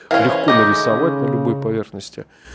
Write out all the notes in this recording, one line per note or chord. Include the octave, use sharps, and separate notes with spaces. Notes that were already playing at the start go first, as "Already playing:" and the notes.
E3 C#4 A#4 C5 F5
D#3 G#3 A3 D#5 D6 G6
C#3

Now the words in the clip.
легко нарисовать на любой поверхности.